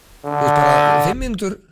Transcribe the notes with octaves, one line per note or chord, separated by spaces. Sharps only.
D3